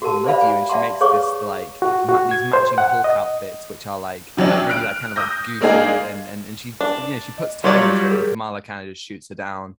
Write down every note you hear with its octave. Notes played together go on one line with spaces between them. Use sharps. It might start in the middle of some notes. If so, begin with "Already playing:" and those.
F#4 G4 A#4 A5
B4 C5 D5 E5 F5 B5
D5 G#5
D5 E5 F#5 A5 C6
G#4 B4 C#5 F5 C#6 D6
F#4
F#4
G#6
C5
F#5
D#5
C3 F#3 C#4 D4
F6 F#6 D7
D#6 G6 A#6
G#3 A#3 D4 D#4 G#4 F5
D4
D#5
F#3 G3 F4 C#5 D5 C6
F#4 G#4 A#4